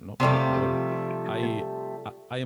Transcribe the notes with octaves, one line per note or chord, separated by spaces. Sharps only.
C3 F3 G3 A3